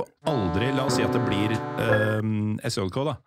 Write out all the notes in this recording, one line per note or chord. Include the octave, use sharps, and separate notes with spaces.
D3
B2 C4
C5 G#6